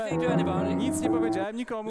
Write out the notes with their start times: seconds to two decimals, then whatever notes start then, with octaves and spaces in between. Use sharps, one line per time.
0.11 E2
0.28 F#2
0.34 F2
0.57 F#2
0.81 G#2
1.05 A2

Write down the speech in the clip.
anything to anybody. Nic nie powiedziałem nikomu.